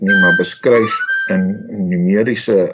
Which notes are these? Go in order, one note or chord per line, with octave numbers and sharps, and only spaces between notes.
G6
C#6
D6
E6
F#6
G6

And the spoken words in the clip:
nie, maar beskryf in numeriese